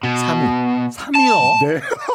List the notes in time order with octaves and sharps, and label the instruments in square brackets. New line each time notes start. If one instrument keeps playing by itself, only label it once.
[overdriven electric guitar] B2
A5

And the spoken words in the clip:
3위. 3위요? 네.